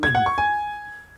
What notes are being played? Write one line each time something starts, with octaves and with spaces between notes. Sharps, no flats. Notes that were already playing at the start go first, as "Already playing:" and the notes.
G#6
F#5
C#6
G#5